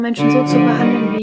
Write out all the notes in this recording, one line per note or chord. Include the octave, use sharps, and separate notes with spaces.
D3
D3 F3
D#3 G3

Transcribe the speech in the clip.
Menschen so zu behandeln, wie